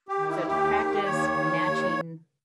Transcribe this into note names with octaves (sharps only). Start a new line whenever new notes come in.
G4
D#3
E4
D#2 G4
D#3
D#2 C#5
D#3
D#2